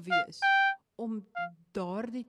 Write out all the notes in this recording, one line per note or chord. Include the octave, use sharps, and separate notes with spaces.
F5
G5
F5